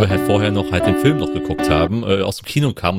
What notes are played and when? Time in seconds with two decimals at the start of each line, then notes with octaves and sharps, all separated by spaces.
0.10 D4 F#4
0.80 E4
0.84 D4 F#4
1.58 D4 F#4